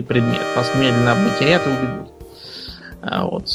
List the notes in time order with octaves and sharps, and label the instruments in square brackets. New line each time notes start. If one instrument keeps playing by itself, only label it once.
[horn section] D#3 G4 A#4 D5 D#5